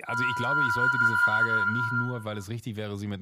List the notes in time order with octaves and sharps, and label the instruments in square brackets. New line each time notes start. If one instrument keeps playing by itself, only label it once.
[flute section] B5 F6 F#6